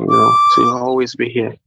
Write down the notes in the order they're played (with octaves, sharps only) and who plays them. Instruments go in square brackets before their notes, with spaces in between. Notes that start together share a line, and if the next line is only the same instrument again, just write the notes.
[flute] D6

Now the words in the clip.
You know, to always be here.